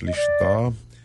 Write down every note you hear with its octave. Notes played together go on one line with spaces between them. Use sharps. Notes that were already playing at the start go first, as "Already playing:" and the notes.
D#5
D5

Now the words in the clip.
lista,